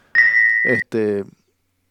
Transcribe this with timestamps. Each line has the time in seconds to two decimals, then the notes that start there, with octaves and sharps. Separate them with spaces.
0.15 A#6 B6